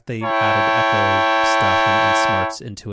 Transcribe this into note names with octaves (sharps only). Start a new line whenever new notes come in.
E4 C#5 G5 A5